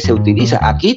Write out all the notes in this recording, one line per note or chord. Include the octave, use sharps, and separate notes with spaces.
F#2
G#2
A#2
D2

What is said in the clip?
se utiliza, aquí